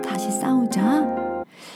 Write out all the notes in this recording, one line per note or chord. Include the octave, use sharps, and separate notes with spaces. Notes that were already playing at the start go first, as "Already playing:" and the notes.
Already playing: C4 F4 G#4
G#3
D#3
D#2 C4
D#4
F4
D#2
F4